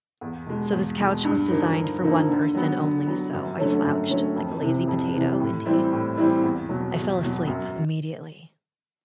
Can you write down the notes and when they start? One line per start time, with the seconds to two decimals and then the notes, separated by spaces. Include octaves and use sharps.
0.21 E2
0.46 B2 G#3
0.73 E2
0.99 B2 G#3
1.25 G2
1.50 D3 F3 A#3 D#4
1.77 G2
2.02 D3 F3 A#3 D#4
2.29 D3
2.55 F#3 B3
2.80 D3
3.06 F#3 B3
3.33 F#2
3.59 D3 F#3 A3 C#4
3.84 F#2
4.09 D3 F#3 A3 C#4
4.36 F2
4.61 C3 E3
4.88 F2
5.14 C3 E3
5.40 A2
5.65 E3 G3 C4 E4
5.92 A2
6.17 E3 G3 C4 E4
6.43 E2
6.69 B2 F#3
6.96 E2
7.22 B2 F#3
7.47 F#2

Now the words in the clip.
So this couch was designed for one person only, so I slouched like a lazy potato, indeed. I fell asleep immediately.